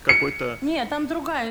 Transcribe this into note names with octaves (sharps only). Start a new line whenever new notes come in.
C#7